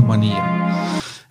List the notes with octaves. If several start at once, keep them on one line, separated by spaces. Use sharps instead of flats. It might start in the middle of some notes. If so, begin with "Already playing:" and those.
Already playing: F3 G#3 C#4
F4
D#4